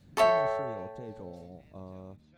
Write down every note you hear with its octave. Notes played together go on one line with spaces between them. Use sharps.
A4 C#5 E5 G5